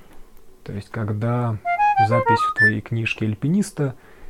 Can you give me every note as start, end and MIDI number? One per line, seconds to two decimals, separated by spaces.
1.65 1.75 77
1.78 1.94 80
1.95 2.04 79
2.10 2.22 72
2.25 2.38 70
2.38 2.51 87
2.57 2.67 93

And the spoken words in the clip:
То есть, когда запись в твоей книжке альпиниста